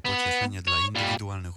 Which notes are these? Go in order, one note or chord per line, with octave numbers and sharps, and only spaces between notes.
B3
C#5
A#2 G3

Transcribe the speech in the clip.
pocieszenie dla indywidualnych